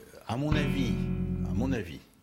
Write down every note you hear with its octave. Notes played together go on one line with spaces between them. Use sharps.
F1 F#3